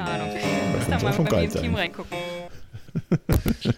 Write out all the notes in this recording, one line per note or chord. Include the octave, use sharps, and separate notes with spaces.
G#2
G2 C#3 G#3
F3